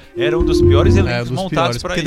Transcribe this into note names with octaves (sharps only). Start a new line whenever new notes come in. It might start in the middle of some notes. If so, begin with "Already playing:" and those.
F4
D#4
F#2 D3 F4
F#2 G#3 B3